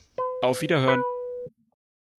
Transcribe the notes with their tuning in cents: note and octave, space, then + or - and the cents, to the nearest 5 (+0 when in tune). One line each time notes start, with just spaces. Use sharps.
B4 +45
B4 -5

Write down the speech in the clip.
Auf Wiederhören.